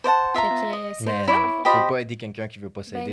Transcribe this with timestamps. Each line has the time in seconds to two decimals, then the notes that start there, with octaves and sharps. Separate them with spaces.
0.04 C5 D5 F#5 A5
0.34 F4 E5 F5 A#5
0.73 D#5
1.06 C5
1.28 E4 C#5 D6
1.65 G4 C5 D#5 B5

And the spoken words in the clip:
fait que c'est tough, tu peux pas aider quelqu'un qui veut pas s'aider.